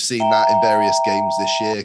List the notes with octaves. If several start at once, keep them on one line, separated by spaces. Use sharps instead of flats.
E5 G5 A#5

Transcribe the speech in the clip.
seen that in various games this year.